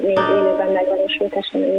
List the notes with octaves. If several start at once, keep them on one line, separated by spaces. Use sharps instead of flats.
D4 D#4